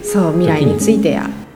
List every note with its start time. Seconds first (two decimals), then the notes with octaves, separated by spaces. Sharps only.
0.01 G#4
0.81 G#3 C#4